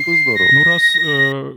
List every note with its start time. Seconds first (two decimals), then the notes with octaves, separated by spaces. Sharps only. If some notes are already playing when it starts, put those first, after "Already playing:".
Already playing: C7
0.35 A#6